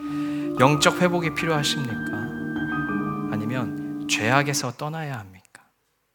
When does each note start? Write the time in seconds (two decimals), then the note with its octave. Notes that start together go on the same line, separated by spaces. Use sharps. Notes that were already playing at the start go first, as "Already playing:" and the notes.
Already playing: D4 D#6
0.08 D3
0.25 D4
0.42 F4
0.57 D3 D#6
0.66 D6
0.74 D3 D#6
0.82 F6
0.90 F4
1.08 F4
1.23 F4 D6
1.40 D#3 G6
1.56 A#3
1.73 D#3
1.90 D#3 G6
2.06 F4
2.23 A#3 G6
2.40 D#3
2.56 D3 G6
2.72 D3 D#6
2.89 G#3 D6
3.06 D3